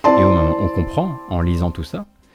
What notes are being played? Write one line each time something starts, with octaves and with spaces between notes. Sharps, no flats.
C4 E4 D5 A5 C6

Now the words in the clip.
Et au moment, on comprend en lisant tout ça